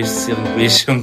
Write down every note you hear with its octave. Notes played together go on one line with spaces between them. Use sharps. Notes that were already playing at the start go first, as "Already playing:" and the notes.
A3 C4
A3 C4
B3 D4
A3 C4
G3 B3